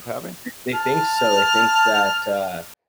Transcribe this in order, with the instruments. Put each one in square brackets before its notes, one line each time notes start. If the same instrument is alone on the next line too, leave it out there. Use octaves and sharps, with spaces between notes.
[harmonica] A5 F6